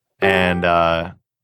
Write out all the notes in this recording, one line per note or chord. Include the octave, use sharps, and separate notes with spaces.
G4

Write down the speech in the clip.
and uh